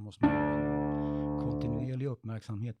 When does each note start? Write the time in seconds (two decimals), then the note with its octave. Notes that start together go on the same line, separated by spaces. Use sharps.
0.23 D2 D4